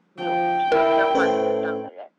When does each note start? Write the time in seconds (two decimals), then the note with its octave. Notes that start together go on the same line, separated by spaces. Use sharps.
0.18 F3 G5
0.72 E4 A#4
1.15 A2 C#4 B4 C5